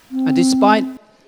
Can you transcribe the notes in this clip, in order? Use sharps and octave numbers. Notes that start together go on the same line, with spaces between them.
C4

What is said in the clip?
And despite